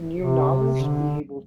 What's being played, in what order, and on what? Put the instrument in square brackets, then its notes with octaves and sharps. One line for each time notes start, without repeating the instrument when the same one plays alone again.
[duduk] C3
C3
D3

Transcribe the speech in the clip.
new knowledge, be able